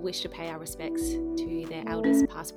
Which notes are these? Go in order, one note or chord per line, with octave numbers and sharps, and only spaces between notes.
E4
A3
C#4